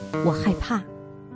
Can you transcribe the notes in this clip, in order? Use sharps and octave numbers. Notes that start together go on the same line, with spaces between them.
D#3